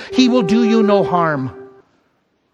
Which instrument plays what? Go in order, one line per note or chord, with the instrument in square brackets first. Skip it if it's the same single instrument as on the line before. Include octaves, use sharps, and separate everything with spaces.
[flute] G4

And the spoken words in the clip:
He will do you no harm.